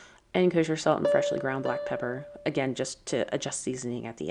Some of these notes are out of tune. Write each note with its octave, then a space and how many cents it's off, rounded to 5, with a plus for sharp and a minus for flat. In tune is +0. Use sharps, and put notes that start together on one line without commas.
D5 -30
D5 -10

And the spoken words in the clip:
and kosher salt and freshly ground black pepper, again, just to adjust seasoning at the